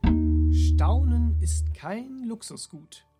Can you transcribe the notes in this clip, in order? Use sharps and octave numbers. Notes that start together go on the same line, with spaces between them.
D#2 D#4